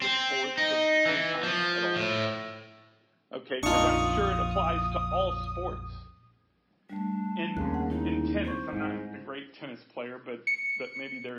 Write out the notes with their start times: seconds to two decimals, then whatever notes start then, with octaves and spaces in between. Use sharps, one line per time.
0.02 C4
0.58 D#4
1.06 E3
1.43 F3
1.96 A2
3.63 A#1 F2 C4 D4 D#4 F4 C#6 D#6
6.90 G3 A3 D4
7.57 D#2 C#3 C4 F#6
7.74 F#5
7.90 D#4 E4
8.45 C4 C5 C#6
8.73 G#2
10.47 C#7